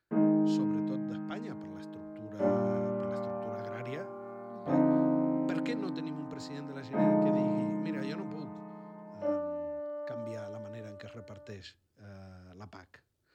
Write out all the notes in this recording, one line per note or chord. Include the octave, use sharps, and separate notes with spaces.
D#3 G#3 D#4
A#2 G3 D4
D3 F3 C4 D#4
D3 F3 G#3 D#4
D4